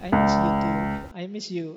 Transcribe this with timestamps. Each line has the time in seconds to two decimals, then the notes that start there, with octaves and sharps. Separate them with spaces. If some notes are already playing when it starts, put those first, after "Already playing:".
0.12 C#2